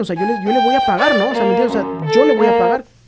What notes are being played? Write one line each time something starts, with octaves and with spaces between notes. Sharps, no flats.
G#5
G5
D5
A#3
F#2
A4
A#3